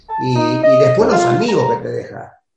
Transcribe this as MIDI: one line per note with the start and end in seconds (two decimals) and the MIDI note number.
0.09 0.32 81
0.36 0.62 63
0.63 0.95 75
0.98 1.08 39
1.12 1.40 65
1.48 1.73 82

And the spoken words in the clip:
Y, y después los amigos que te deja.